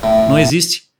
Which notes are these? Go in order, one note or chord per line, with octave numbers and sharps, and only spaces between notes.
A2